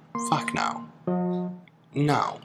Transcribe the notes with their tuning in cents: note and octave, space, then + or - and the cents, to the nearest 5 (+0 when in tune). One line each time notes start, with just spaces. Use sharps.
A#3 +5 C6 +0
F3 +45 F#4 -40 D#5 +0